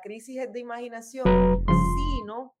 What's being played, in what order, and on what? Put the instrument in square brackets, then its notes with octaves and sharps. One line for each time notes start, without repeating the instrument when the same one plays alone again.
[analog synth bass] F1 [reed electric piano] F#3 B4 A#5
[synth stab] G2 C#3 F3 [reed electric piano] C6